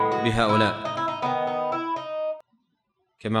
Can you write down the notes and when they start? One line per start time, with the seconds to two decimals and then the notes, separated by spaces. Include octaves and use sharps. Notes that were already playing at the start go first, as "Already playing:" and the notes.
Already playing: A2 G#3 B3
0.12 F#4
0.49 E4
0.85 D#4
0.97 E4
1.08 D#4
1.22 D#3 F#3 B3 D#4
1.47 D#4
1.72 E4
1.96 D#4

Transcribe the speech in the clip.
بهؤلاء. كما